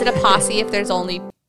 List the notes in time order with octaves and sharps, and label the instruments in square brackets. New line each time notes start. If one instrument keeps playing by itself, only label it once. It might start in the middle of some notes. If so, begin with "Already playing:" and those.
Already playing: [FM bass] G3 [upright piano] G4 A4
[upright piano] C5
B4
[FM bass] B3 [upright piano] A4
[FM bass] G3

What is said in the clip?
it a posse if there's only